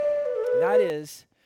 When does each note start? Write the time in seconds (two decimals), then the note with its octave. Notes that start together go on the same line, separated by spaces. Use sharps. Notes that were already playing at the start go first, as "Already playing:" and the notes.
Already playing: D5
0.26 B4
0.35 A4
0.44 B4